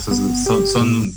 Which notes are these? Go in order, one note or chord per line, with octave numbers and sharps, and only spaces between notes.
B3
G4
A2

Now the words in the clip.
son, son,